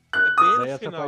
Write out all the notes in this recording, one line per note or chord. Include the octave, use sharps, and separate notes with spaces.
F#6
D#6